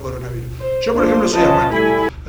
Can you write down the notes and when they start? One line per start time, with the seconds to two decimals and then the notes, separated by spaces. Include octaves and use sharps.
0.59 C5
0.92 A#3 D4 F4 C5
1.33 F3 C#4 F4 B4 D#5 A5
1.72 G3 A3 E4 A4 G#5 B5